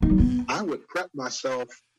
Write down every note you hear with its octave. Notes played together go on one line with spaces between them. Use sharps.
D#4
F#3
B3